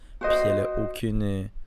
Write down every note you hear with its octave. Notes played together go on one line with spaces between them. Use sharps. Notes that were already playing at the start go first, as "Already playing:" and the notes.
F#4 C5 D#5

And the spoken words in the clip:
puis elle a aucune.